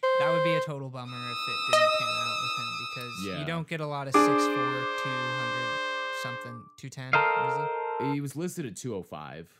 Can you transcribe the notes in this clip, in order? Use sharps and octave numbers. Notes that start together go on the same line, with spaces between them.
C5
D#6 E6
D#5
D4 G#4 C5 D6
A4 A#4 C5 D#5 F5